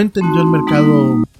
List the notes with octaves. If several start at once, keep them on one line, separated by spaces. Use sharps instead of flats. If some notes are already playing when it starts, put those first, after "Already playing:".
A3 C4 D#4 F#4
G3 A#3 D#4